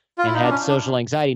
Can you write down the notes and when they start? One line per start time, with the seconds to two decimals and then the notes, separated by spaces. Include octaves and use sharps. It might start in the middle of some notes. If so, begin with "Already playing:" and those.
0.18 F4
0.26 E4
0.34 D#4
0.42 D4
0.50 C#4
0.68 D4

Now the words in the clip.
and had social anxiety.